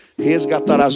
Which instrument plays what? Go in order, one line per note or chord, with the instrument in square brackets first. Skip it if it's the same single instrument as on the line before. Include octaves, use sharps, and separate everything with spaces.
[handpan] C#4 D#4 F4 G#4
F3 G#3 B3 E4 A#4